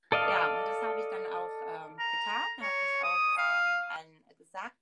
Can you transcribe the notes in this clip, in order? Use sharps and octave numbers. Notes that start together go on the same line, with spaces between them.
A4 D5 D#5 F5
A#5
C#5
D#6
F5